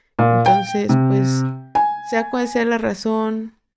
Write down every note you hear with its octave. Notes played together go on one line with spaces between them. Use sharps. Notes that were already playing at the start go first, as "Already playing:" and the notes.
A#2
G5
C3
G#5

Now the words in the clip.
Entonces, pues, sea cual sea la razón,